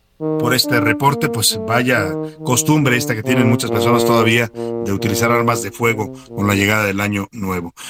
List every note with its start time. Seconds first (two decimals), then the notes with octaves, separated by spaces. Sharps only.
0.21 D#3
0.64 D4
1.08 A#3
1.51 A3
1.94 D#3
2.38 D#3
2.81 D3
3.25 C3
3.68 A#2
4.55 A#2
4.98 A#2
5.86 C3
6.29 A#2